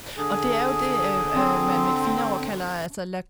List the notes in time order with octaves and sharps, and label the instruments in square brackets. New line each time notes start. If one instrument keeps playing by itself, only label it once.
[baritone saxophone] D3 [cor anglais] G#4
[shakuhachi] C4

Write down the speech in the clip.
Og det er jo det, øh, øh, man med et finere ord kalder altså la